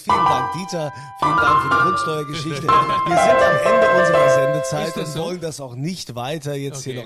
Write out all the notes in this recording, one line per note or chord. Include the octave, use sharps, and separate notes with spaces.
B5 D6
G5 B5
B5 D6
F6
C6 E6
D6 F6
C6 E6
F5
E5 G5
C5 E5
D5
C5 E5
C5 E5
D5
C5 E5